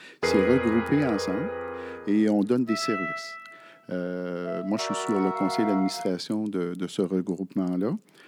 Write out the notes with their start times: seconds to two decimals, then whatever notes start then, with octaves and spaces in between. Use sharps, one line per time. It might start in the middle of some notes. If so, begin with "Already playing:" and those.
0.23 F2 G#4 A#4 B4 C7
2.68 E5
4.44 E5
4.78 F#4 A#4 D5 E5
5.13 F#5
5.34 F5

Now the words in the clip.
C'est regroupé ensemble et on donne des services. Euh, moi, je suis sur le conseil d'administration de, de ce regroupement-là.